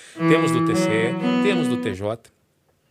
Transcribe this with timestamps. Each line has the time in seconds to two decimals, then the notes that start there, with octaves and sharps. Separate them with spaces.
0.17 E3
0.70 F#3
1.21 B3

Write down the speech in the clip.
Temos do TCE, temos do TJ,